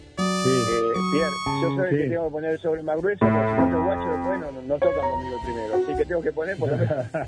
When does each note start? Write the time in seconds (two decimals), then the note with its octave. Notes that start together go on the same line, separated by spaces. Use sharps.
0.18 F#3 D5 D#6
0.96 F#3 C#6
1.46 C#3 A5
3.21 A2
3.58 F2
4.82 C#5
5.02 A#5
5.73 F#4